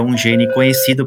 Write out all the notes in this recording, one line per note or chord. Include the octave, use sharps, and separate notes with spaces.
E5
C5
C5
C5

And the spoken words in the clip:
um gene conhecido